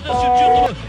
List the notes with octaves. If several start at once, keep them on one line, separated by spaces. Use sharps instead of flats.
B3
A#4